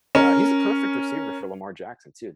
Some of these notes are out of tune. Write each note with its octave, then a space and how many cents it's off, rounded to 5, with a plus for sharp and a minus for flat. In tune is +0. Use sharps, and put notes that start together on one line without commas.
C#4 +0 A#4 +0